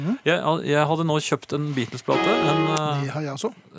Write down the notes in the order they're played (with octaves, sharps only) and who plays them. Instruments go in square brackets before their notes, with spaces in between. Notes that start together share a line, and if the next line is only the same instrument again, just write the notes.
[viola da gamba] F#3 G#4 D#5 [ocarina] E4